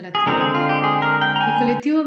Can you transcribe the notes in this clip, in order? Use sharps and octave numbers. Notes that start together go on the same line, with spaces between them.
G#4
D3 G#3 C4 A#4
G#4
F4
G4
G#4
A#4
G5
A#5
G#5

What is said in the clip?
Latina. Il collettivo